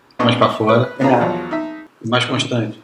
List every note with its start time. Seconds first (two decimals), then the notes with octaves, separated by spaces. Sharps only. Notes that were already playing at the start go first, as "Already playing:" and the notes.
0.19 C2 A#2 B3 D4 D#5 C#6
0.42 D#5 E5 C#6
0.69 B4
1.01 B3 D4 F4 G#4 A#5
1.20 E2 F3 F#3
1.51 D#4 E5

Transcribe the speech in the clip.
Mais para fora, É, mais constante.